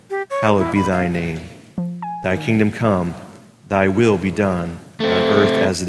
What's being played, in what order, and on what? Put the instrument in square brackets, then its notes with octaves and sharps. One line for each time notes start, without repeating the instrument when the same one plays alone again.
[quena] G4
C#5
E4
B5
F5
[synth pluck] F3
G#5
D#3
[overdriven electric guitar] A3 C4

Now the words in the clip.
hallowed be thy name. Thy kingdom come, thy will be done, on earth as it